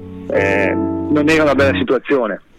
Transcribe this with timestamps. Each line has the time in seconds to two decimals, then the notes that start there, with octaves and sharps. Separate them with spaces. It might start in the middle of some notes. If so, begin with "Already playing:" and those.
Already playing: F#2 F#3 A3
0.34 F#2 E3 G3 A4
0.64 E4
1.56 F#2 D#3 F#3